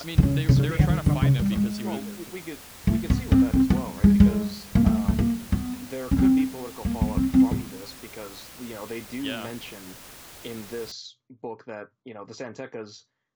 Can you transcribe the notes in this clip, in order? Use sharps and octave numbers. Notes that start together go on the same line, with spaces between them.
D3
C#3
C#3
D3
D3
D#3
D3
C#3
G3
G#3
A3
B3
C4
C4
B3
G#3
G#3
A#3
A3
A3
A#3
B3
C#4
C4
A#3
B3
C4
C4
B3